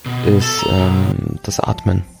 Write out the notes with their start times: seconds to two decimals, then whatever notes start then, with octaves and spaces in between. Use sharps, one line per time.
0.06 B2
0.42 A4
0.59 A#5
0.78 B1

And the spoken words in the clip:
ist ähm, das Atmen.